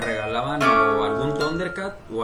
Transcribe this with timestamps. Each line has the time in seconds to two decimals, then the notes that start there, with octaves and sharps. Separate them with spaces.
0.02 D#5
0.61 A3 C#4 D6
1.41 F6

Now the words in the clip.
regalaban o algún Thundercat o